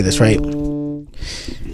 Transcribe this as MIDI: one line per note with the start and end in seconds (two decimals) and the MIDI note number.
0.06 1.00 50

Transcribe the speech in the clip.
this, right?